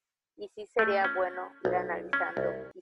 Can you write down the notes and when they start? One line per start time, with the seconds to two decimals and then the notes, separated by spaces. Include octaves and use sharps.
0.79 A3
1.05 C#4
1.65 B1
2.13 C#4
2.37 C2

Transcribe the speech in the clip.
Y sí sería bueno ir analizando y